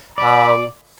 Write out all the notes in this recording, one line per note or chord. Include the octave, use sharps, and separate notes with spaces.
D5 B5 D6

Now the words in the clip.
Um,